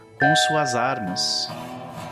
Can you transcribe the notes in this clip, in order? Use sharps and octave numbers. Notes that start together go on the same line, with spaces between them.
D#5 F#5 G6 A6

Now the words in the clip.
com suas armas